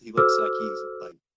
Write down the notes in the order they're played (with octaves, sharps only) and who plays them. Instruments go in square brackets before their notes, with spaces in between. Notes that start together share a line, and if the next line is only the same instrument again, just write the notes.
[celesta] F#4 A4 C5 D6 E6 F6